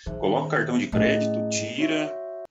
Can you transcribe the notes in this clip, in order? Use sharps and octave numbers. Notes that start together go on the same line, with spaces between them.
D#3 G#4 C5 E5 A5
A2 C#4 E4 G#4 D#5 A5
F#4 C#5 E5